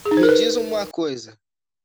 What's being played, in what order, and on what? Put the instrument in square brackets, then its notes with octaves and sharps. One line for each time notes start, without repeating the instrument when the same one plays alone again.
[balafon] G#4
D#4
C5
A#4
B4